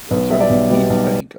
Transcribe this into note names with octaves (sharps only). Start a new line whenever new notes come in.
B1 B4
B2 G3 B3 E5
D5
B1
B2 G3 B3
B1